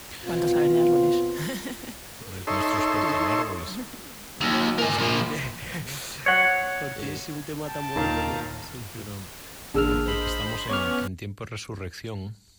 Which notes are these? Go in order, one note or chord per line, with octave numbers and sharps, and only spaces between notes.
B2 C4 F4
D#4 A4 C#5 E5 C6
D#2
A#4 G#5
A#2 F3
C#5 F#5
G5 A5
D#2 A#2 D#3 F5 A#5
A1 A#2 D3 D4 G#4 E6 F6
C5 D#5 B5
B3 C#4 C#5 C#6 D6 F6